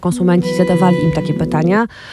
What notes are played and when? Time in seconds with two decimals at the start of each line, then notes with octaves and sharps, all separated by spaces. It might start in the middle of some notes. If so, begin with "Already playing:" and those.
0.12 B3
0.38 E3
0.43 F#3 B4
0.74 D3
1.04 E3
1.21 F#3
1.31 A3
1.36 B3
1.52 B3